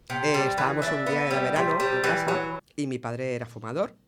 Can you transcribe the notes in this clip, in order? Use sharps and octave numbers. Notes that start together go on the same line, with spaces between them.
C3
G3
E3
D4 E5
B3
G3
C3
G3
E3
F#3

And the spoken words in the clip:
eh, estábamos un día, era verano, en casa, y mi padre era fumador.